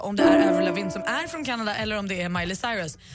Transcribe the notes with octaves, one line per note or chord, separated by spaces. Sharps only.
D4 E4 F4